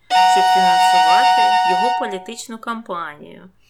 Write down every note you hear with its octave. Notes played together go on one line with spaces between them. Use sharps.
F#5 A#5